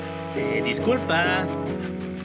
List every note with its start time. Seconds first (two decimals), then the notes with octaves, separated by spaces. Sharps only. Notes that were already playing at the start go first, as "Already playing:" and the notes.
Already playing: F#2 E3
0.34 C#3 G#3 D#4
0.78 F#2 E3
1.23 C#3 G#3 D#4
1.66 E2 F#3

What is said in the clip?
Eh, disculpa.